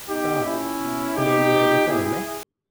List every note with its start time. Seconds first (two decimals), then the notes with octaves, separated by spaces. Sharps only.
0.08 B2 D#4 G4
0.44 A#2 C#4 E4
0.79 B2
1.15 B2 D#4 G4
1.50 A#2
1.86 B2 E4 G#4